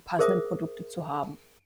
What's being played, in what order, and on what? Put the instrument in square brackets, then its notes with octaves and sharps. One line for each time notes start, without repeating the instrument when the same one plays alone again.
[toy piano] G#4 A#4 C5 E5 D#6